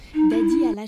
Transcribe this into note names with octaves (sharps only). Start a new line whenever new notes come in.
D#4
E4